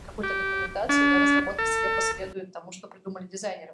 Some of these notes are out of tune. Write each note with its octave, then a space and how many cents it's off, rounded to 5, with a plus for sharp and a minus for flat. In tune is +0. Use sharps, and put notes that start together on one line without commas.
G4 -15
D4 -45
A4 +35